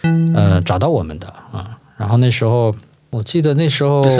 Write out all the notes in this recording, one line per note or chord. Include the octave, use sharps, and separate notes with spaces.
E3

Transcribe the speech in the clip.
呃找到我们的啊。然后那时候我记得那时候